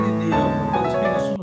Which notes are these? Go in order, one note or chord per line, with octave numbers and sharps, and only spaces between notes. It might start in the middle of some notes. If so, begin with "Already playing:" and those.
Already playing: A2 E3 A3 C#6
E2 D3 G#3 C#4 A5
B2 F#3 B3 G#5
E5
C#5
D5
C#3 G#3 C#5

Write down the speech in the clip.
di Dio, Prabhupada spiega, sono